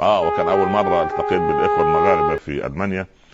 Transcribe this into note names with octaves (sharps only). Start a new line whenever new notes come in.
G#4
G4
G4
G#4